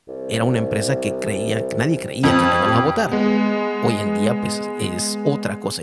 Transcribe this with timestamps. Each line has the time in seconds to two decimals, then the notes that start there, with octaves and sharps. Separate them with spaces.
0.08 C2
2.23 F2 F3
2.65 G4
3.12 G#3 B3